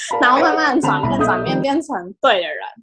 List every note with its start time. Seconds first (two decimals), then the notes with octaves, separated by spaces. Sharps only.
0.11 A#4 D5 F5 A5 B5
0.37 B4 C#5 F#5
0.83 D3 C4 A5 B5 F7
1.03 C2 B2 B5
1.19 B1 A4 E5 D#6 G6
1.46 D#3 F3 G3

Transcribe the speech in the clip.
然后慢慢转变，转变变成对的人，